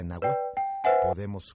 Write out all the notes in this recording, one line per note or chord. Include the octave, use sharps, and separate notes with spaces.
B4 D5 G5
G5
B4 C5 E5 F#5 G#5